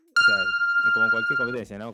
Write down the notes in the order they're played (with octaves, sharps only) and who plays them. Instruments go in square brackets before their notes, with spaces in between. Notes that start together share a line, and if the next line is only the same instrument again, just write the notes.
[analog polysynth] F6